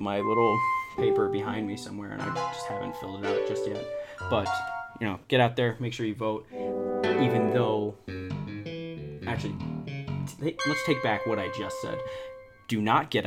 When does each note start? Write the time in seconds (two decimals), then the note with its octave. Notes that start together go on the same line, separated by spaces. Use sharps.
0.21 C6
0.98 G4
1.46 B3
2.18 C3 E3 C6 E6 F#6
2.35 B4 F5 G#5 A5 C6 B6
3.23 D4 G4 A4 B4 C#5
3.75 D5
4.18 F#2 B5 F6
4.46 F5 F#5 A#5 C#6 F6
6.52 G#2 G3 B3
7.04 F#3 A3
8.08 F#2
8.30 G1
8.47 G#2
8.66 E3
8.97 D2
9.22 F#2
9.35 G1
9.60 D#1
9.87 C#3
10.07 F#1
10.59 C5 C#6 G6 C7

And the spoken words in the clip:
my little paper behind me somewhere, and I just haven't filled it out just yet. But you know, get out there, make sure you vote. Even though, actually, t- let's take back what I just said. Do not get